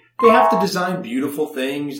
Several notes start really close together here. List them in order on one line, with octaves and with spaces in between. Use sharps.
C6 C#6 E5 A#5 G#5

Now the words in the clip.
they have to design beautiful things.